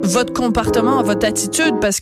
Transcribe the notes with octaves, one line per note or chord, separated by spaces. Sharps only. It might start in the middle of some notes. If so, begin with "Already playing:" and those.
Already playing: E3 C4 C#5
A2 G#3 D#4 G#4 C5
G#3 D#4 F#4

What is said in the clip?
votre comportement, votre attitude, parce